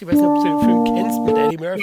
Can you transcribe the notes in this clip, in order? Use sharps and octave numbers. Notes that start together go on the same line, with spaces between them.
D4
A#3
A4